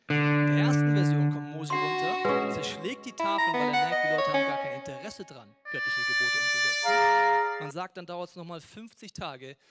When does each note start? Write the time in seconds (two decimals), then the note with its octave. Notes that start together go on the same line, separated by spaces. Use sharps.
0.10 D3
1.70 D4 F#4 F#5 C6
2.25 G#3 C#4 B4
3.19 E4
3.38 A#5
3.53 B3
3.73 F#5
3.92 D#5
4.18 C#5
4.34 C#4
5.68 D5
6.85 G#4 F5 A#5